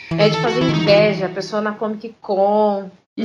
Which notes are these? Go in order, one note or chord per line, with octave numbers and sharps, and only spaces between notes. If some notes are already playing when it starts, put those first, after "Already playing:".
E3
D#3 A4
A4
F#4
E3 E4
D#3
E3 D#4
E3 F#4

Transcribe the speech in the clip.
é de fazer inveja, a pessoa na Comic Con, não.